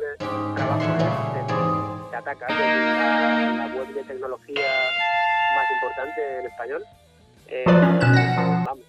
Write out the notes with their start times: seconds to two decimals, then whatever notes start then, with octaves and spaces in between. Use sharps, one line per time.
0.20 G#2 C#4 G4 G5
0.57 A2 D#3 A3 D5
0.80 E2 A2 C#5 E5 F#5 C6
0.99 A#2 C#3 G3 C#4 G4 A4
1.48 E2 G#2 C4 G#4 D5
2.50 A#3 D#4
4.57 F5
5.00 A5
7.66 F3 F#3 F4 B4 D5
7.82 C#4
8.00 B2 C#4 F#6 E7
8.13 F#5 A#6
8.38 F3